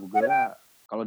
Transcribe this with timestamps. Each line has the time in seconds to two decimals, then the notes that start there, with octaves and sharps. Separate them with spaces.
0.15 F#5
0.22 C#5
0.29 G5